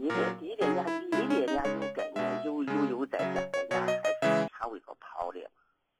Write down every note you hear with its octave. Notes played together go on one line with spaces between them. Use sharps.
A#2 F#3 A#4
C#3 F#3 G#4
E4
C#3 G#3 E4
C#4
D#4
C#3 G#3 C#5
C#5
D#5
B2 G#3 E5
C#3 G#3
C#3 F#3 E5
C#5
C#5
B2 F#3 C#5
D#5
D#5
C#3 E3 G#3 E5